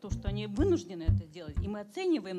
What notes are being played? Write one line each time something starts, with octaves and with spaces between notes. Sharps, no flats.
A#2
C3
G2
G2
F2